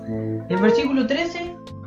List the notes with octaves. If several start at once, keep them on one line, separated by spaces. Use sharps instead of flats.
A2
A#4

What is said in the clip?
El versículo 13